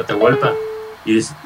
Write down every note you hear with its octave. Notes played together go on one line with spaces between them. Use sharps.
A4
E5
G#4
A4